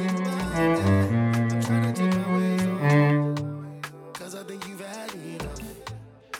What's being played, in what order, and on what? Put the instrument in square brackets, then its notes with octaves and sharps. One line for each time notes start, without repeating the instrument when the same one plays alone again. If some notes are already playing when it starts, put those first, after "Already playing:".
Already playing: [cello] F#3
E3
G2
A#2
A#2
F#3
F#3
D3